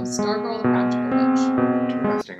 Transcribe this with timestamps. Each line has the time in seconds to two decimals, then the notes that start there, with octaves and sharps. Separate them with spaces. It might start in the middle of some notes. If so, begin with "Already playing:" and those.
Already playing: B2
0.19 G#3
0.64 B2
1.11 C4
1.58 B2
2.04 G#3